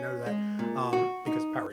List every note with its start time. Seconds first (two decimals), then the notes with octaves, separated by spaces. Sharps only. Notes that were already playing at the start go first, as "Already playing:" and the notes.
Already playing: C#4
0.26 G#3
0.59 A#2
0.93 F#4
1.26 D#4